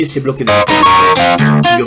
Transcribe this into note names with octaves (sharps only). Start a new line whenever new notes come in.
C5 D#5
B3 D#4
A#4 C#5
C4 F4
D2
F4